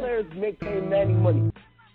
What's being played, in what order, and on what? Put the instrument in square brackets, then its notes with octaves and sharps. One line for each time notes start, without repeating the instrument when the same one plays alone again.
[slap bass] E3
[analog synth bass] A2